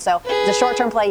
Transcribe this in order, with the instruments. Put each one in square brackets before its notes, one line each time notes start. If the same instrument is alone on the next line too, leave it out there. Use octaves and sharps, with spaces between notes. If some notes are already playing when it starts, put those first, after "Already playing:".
[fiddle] G#4 B4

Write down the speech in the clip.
So, as a short-term play,